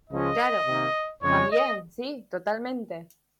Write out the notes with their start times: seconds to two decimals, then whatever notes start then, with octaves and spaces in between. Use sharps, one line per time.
0.10 C#2 C#3 F3 G#3 C#4 D#5
0.66 C3 D#3 A#3 D#4
1.22 F2 C#3 G#3 C#5
1.50 D#5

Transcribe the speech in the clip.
Claro, también, sí, totalmente.